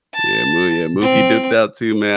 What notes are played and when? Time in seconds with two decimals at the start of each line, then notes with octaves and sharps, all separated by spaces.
0.14 A5
1.01 C4